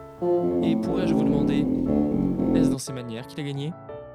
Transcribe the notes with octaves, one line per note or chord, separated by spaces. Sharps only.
F3
F2
A2
A1
A1
D1
F1
D2
F#1
F1